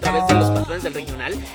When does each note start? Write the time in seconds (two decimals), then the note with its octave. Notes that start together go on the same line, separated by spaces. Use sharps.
0.05 F#3
0.29 G#2